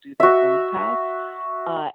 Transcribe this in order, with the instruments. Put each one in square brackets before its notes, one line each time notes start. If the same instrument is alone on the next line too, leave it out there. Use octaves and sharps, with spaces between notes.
[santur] F#4 E5